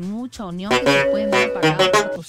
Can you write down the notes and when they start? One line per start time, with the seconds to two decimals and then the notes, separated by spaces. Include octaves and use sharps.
0.71 B2
0.86 C#3
1.32 B2
1.63 D#3
1.79 F#3
1.93 G#3